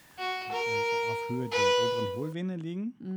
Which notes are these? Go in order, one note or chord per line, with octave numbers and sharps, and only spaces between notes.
F#4
A#4
B4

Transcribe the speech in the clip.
äh, auf Höhe der oberen Hohlvene liegen.